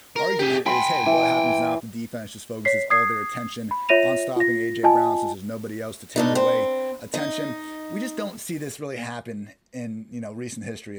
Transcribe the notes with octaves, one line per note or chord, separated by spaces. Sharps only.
A#4
G4 G#4
G5 G#5 B5 C6
E3
C#5 B6 C7
D#6 G#6 C7
B5
F4 C#5 E5 A#6 D#7 F7
F4 A#6
F4 D#5 G#5 A5
B2 D4 D#4
C4
D#4